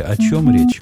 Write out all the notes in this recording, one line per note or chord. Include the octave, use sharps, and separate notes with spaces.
A3
B3